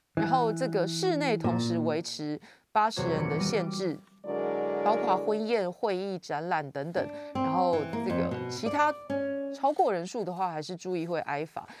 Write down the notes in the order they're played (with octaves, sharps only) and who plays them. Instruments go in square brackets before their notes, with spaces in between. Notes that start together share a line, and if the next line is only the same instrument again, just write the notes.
[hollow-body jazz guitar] E3
A#2
[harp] F#1 E2 C3 F#4 C5 G#6
D#1 E3 B3 B5 D6 C#7
E3 G3 A#6 D#7
D6
[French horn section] D3 F#3 G#3 E4 A#4 D5
[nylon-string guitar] D4
C4
E3
A#3
F2
B2
D5
C#4